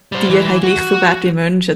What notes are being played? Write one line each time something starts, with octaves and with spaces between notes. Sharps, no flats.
G3 C5
E3
F#4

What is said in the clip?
Tiere haben gleich viel Wert wie Menschen.